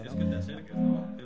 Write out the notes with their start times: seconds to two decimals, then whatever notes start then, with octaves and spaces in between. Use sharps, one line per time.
0.09 F#2 F3 G#3
0.71 F3 G#3 B3